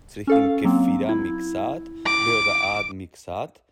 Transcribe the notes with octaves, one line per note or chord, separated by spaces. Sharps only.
C#4 A4 F5
F#3 A#3 C4
E4
D6